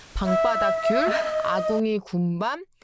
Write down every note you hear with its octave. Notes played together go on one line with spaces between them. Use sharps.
E5
D#5